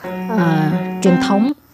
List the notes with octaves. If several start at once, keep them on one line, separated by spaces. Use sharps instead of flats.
F#3
F#3
F#3
C4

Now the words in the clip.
uh, truyền thống,